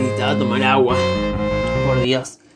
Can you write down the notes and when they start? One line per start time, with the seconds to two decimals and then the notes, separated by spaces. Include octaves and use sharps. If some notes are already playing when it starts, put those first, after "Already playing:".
Already playing: G#2 G#3 C5
0.90 F#2 F#3 C5
1.15 G#1 G#2
1.33 F#2
1.38 G#1 G#2 C5
1.51 G#1 G#2
1.63 A#1 A#2
1.75 C2 C3